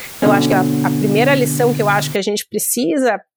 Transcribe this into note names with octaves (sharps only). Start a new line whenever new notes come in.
B2 D3 C4 C#4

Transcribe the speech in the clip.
Então, acho que a, a primeira lição que eu acho que a gente precisa